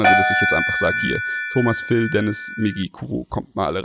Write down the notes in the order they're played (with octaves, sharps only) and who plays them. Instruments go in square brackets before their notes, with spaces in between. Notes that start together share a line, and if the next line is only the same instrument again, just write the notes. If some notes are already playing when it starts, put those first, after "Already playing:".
[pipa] D#5 F#5 [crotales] F#6 A6 D7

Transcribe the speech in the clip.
Also, dass ich jetzt einfach sage, hier, Thomas, Phil, Dennis, Migi, Kuro, kommt mal alle